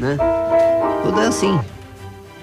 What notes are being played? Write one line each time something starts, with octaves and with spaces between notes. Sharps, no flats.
E4 A#4 E5
E4 A#4 E5
G#3 D#4 G4
G#3 D#4 G4
A#4 C#5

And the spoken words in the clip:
né? Tudo é assim.